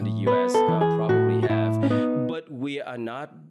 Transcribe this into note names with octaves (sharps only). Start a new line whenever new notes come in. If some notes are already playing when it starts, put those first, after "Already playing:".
Already playing: A2
B3 B4
A4
E3
G#4
A2 F#4
F#4
A2 E4
C#4
B3 D#4